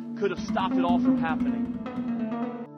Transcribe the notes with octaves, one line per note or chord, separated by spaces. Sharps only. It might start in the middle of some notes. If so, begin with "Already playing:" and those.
Already playing: A#3
A3
A3
B3
C4
B3
C4
B3
B3
B3
A#3
A#3
A3
B3
B3
A#3
A3
A#3
B3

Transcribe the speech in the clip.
could have stopped it all from happening.